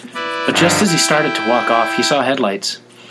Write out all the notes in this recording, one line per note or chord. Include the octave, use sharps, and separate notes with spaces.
E4 B4 D5
G2 D3 D#3 F3
E4 G5